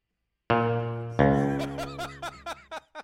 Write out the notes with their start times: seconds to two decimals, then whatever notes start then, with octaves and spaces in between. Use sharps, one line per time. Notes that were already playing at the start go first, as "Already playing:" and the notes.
0.50 A#2
1.19 C#2